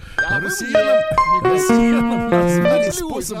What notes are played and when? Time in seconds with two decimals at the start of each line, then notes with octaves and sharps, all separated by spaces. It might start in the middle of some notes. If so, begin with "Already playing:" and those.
0.18 G6
0.75 D#5
1.18 C6
1.45 F#4
1.69 A#3
2.32 F3
2.65 D5